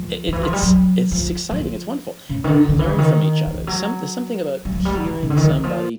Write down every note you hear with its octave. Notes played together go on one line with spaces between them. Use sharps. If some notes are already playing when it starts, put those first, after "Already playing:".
Already playing: F3
D#3
E3
F3
G3
F#3
F3
F3
C#3
D#3
D3
D#3
E3
C#3
D#3
E3
F#3
G3
F#3
G3
F#3
E3
C#3
D3
D#3
E3
F3